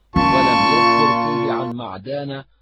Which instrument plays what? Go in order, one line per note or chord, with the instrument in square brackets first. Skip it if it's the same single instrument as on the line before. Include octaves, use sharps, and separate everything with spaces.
[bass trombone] A#2 [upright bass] C#4 [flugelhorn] F4 [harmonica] A5 C#6